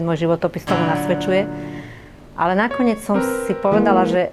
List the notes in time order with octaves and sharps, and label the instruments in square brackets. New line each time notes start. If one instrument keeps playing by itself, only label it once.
[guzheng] A#2 D3 F#3 B4 E5
[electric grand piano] C#5
C4 A#4 B4
[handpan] E3 A#3 [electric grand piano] G#3